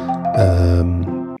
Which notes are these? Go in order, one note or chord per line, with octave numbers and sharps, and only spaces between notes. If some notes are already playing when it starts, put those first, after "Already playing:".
Already playing: F2 C3 F3
G5
F5
E5
D5
C3 F3 C4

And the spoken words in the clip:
Um,